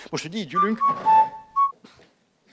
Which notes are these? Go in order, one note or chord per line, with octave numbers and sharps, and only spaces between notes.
D6
C#6
A5
C#6